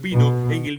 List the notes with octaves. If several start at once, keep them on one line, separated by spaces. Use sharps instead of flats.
B2